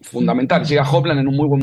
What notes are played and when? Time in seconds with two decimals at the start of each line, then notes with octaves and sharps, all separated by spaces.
0.20 F3
0.51 F3
0.61 D#3
0.71 C#3
0.81 C#3
1.11 C#3
1.27 C#3
1.41 C#3